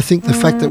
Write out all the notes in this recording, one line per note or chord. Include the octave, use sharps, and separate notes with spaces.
A#3